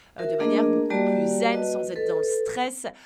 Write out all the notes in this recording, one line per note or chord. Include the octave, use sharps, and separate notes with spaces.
F#4 A#4 E5
A3 A#3 D4 G#4 A#4 D#5
G3 A#3 F#4 G4 D5 A5
F#4 B4 D#5
A4 B4